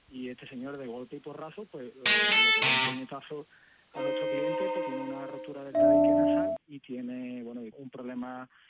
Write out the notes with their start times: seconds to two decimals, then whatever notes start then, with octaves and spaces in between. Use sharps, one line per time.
2.06 G#3
2.32 A4
2.63 C3
3.94 D#4 C5
5.75 F2 D4 E5